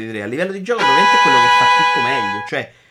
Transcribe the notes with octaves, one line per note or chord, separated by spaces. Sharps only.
B4 G#5